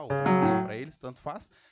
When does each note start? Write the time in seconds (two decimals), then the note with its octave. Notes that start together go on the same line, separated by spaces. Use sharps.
0.10 C#3
0.26 F#3
0.42 A2